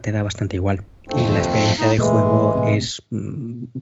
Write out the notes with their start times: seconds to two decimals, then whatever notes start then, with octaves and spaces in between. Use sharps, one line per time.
1.08 F2 A3 C4
1.78 A2 D#4
1.98 A#2 E3 G#3 A3
2.55 A2 C3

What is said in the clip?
te da bastante igual. Y la experiencia de juego es mm,